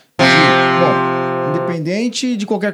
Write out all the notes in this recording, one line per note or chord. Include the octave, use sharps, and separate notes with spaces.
C3 F3